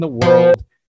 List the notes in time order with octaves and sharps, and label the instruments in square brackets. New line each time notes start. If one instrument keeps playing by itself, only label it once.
[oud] F3